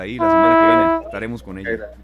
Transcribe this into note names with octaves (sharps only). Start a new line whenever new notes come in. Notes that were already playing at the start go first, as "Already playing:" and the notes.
E4